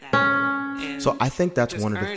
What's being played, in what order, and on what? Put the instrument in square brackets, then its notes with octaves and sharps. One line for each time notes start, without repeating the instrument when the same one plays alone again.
[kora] C#4